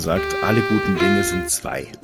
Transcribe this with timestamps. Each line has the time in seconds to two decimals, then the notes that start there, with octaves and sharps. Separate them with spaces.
0.15 G4
0.97 F4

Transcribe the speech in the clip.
sagt, alle guten Dinge sind zwei.